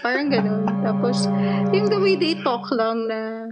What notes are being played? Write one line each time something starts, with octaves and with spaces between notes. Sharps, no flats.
C#3 G3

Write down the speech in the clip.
Parang ganun. Tapos, yung the way they talk lang na,